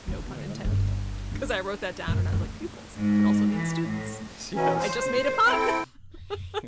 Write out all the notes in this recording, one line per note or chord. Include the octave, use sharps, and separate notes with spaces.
D3
G1
D4
F#2
A3
G#2
E3
A2
B2 E3 F#3 C#4
C5
C4 E4 A4 G5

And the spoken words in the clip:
No pun intended. Because I wrote that down and I was like, pupils could also mean students. Yes. I just made a pun.